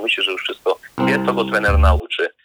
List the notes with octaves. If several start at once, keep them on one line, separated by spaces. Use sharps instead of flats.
C2 C4
D2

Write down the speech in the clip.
myśli, że już wszystko wie, co go trener nauczy.